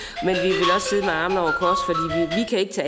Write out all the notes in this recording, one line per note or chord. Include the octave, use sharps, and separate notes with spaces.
F5
C#5
G4
C#6
C5
G#5
G#5
F6
C#6
E6
E5
E5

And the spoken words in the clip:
men vi vil også sidde med armen over kors, fordi vi, vi kan ikke tage